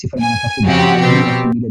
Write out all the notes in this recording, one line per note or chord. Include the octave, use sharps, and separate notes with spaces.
G#5
C#3 F3 C4 F#4 G4
B2 C4 G4